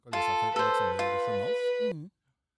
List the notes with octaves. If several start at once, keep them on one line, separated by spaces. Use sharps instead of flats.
F4 A4
A4 B4 C5
F4